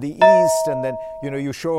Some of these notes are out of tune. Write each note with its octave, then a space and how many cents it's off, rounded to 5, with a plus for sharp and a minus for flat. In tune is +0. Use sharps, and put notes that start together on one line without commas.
E5 -45 A#5 +0